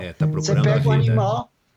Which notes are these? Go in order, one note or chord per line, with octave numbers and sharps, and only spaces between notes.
D#3
C#3
C#3
A#2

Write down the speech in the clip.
É, tá procurando Você pega o animal,